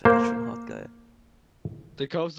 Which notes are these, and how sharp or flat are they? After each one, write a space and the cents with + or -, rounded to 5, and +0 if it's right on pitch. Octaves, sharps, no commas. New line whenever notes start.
A#3 +0 C5 +0